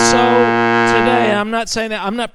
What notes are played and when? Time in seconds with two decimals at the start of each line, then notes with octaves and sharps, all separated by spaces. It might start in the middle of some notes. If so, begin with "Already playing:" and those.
Already playing: A#2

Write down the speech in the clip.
so today, I'm not saying that, I'm not